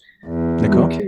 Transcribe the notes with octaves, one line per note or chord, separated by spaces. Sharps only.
E2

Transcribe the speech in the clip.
D'accord.